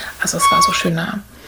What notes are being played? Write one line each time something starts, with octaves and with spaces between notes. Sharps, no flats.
C#6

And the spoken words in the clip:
Also es war so schöner